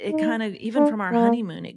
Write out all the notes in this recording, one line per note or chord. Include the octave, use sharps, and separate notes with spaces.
D#4
D4
A#3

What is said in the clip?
it kind of even from our honeymoon, it